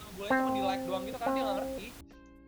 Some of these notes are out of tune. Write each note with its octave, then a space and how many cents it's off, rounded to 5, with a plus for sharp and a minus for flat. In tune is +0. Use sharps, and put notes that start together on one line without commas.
C4 +0
C4 +30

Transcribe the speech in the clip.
cuma di like doang gitu karena dia nggak ngerti